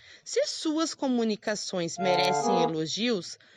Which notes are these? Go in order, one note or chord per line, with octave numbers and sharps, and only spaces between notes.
D3 F5
A#3 B3 G#4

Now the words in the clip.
Se suas comunicações merecem elogios,